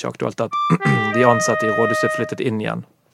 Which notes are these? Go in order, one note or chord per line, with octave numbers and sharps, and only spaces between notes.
D6
G4
D#5